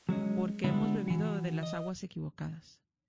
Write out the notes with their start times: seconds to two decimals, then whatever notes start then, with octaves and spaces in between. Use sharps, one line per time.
0.09 F#3 G#3 C#4 D#5
0.64 D3 G3 G#3 B3 D4 E4
1.08 E3 F#4
1.63 D#5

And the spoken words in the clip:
porque hemos bebido de las aguas equivocadas.